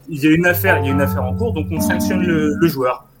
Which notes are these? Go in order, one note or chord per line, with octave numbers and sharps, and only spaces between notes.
G2
A4 F5 A5
F2 F#3 E6
G3 A3 A#3 D4 D#5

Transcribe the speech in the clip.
il y a une affaire, il y a une affaire en cours, donc on sanctionne le, le joueur.